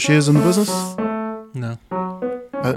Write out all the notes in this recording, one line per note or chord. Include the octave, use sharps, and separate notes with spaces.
C#4
A3
F#3
A3
F#3
B3
C#4